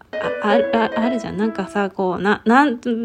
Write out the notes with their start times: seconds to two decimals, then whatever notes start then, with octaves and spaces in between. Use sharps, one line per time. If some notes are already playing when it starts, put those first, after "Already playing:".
0.13 D#5
0.23 B4 D5
0.50 C#5
0.63 E4
0.76 C5
0.92 D#5
1.02 E4 E5
1.42 E4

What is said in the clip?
あ、ある、あるじゃん。なんかさ、こう、な、なん、